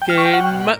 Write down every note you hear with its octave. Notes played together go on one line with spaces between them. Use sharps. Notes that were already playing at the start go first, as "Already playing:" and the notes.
G5
F6
C#6
G5
F#5